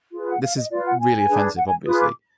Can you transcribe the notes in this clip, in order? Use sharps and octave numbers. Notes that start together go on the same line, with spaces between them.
F4 G#4 B4
F#5
F5
D#5
F4 B4 D5
F#5
G#5
D4 G#4 B4
F#5
G#5
F4 G#4 B4 D#6
D6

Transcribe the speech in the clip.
This is really offensive, obviously,